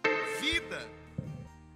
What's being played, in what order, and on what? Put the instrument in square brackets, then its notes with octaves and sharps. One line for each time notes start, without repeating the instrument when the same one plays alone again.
[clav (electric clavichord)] D#4 A4 C5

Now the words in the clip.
vida.